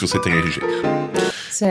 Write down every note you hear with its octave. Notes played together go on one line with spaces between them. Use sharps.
B4 D6
D#6 A6 A#6 C#7 D7
F3 A4 A#4
D3 G#3 C4 F4
F3 F#3 A3 A#3 F#4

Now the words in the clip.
você tem RG. Certo.